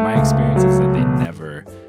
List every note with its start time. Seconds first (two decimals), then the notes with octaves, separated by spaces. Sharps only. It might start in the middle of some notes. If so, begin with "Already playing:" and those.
Already playing: A3
0.15 C#2
0.56 F#3
0.96 B2